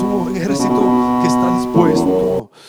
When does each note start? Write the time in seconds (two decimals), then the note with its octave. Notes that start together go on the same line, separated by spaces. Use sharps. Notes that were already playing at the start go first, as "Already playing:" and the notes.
Already playing: B2
0.48 C#3
0.59 B2
0.69 B2
0.80 B2
1.74 A2
1.84 F#2
1.95 E2
2.05 F#2